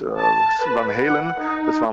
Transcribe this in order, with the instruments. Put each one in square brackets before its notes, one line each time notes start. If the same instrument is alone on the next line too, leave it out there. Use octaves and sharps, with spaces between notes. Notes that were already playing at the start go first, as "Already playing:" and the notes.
[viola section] A5
B4
F#5
D#4